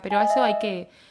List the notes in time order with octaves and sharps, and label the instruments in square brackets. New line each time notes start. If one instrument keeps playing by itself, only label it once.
[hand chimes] G#5
D#5
E5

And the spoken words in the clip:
pero a eso hay que,